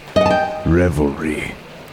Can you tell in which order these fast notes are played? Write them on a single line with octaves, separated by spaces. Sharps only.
D#5 F#5 A5 G5